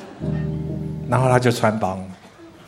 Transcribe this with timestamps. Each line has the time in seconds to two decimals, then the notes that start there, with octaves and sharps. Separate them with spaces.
0.20 F1 D#2 D#3 G3
0.69 D#3 G3